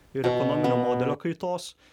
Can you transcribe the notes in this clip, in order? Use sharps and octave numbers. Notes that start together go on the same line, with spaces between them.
B2
B3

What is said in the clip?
ir ekonominio modelio kaitos